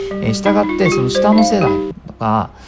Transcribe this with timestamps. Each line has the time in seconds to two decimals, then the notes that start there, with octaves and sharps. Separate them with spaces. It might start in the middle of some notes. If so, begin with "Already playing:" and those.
Already playing: G4
0.11 G3
0.29 G3
0.46 G3 D#4
0.63 D#4
0.69 F4
0.81 G3 F4
0.92 G4
0.98 G3
1.15 G3 C5
1.32 D#4
1.38 F5
1.50 G3
1.61 G4
1.67 D#4